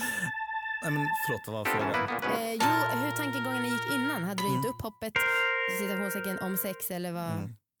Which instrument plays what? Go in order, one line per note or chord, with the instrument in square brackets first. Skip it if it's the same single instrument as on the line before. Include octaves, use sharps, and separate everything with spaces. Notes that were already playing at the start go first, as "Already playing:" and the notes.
[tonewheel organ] A5
[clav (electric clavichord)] B3 C4 D4 F4 G4 A4
F#2 E3 C#4 A5
A#3 B3 E4 B4
A#2 A#3 B3
C#2 G#2 B2 C#4 B4
[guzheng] A#2 F4 A4 [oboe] A#4 [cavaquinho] A5
[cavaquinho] B5
[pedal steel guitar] A#4 C5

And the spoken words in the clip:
Nej, men förlåt, vad var frågan? Eh, jo, hur tankegångarna gick innan. Hade du gett upp hoppet citationstecken om sex eller vad, Mm.